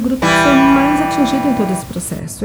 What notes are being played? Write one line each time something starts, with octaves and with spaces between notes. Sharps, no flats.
E3 G3 E4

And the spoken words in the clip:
grupo que foi mais atingido em todo esse processo.